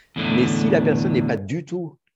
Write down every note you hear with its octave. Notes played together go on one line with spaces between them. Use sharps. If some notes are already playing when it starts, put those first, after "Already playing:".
E2 A2 D3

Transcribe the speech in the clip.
Mais si la personne n'est pas du tout